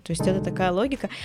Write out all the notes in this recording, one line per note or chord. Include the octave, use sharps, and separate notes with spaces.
B2 D3 F#3 G#3 D#4 A4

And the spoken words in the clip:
То есть это такая логика.